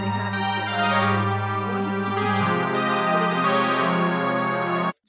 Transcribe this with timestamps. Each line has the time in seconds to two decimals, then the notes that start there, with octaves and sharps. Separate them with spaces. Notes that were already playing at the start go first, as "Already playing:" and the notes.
Already playing: G#2 G3 A#5
0.33 G5
0.67 F5
0.79 D#5
0.91 C#5
1.02 G#2 G3 G4
2.06 G4
2.17 G#4
2.29 G4
2.40 C3 F3 G#3
2.75 D#5
3.44 C#5
3.79 C3 F3 G#3